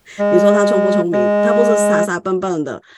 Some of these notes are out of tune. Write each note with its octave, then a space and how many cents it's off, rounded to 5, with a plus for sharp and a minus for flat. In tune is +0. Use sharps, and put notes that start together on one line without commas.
G#3 -25
G#3 -10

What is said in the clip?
你说他聪不聪明？他不是傻傻笨笨的，